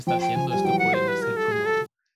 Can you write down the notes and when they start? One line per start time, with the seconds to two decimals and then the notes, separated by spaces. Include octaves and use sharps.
0.07 F3 G5
0.21 G5
0.35 F3 G#5
0.50 G3 G#5
0.64 E3 F#3 G5
0.79 F#5
0.94 C5
1.08 B4
1.22 A#4
1.36 A4
1.52 G#4
1.65 A4